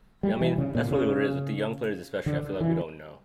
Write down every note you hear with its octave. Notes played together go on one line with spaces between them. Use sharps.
G3
E3
C#3
A#2
C#3
D3
E3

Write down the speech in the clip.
Yeah, I mean that's really what it is with the young players, especially. I feel like we don't know.